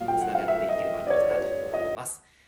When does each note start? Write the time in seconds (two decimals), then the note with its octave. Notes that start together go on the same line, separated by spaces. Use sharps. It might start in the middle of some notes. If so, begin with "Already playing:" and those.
Already playing: A#2 F#3 F5
0.08 G5
0.21 F#5
0.35 F5
0.48 E5
0.69 D#5
1.07 D5
1.10 C#5
1.31 C#5
1.74 D#5